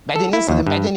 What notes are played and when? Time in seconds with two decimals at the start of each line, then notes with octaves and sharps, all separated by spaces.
0.16 A4
0.33 E4
0.48 D#2
0.67 G2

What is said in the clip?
بعدين ينصدم بعدين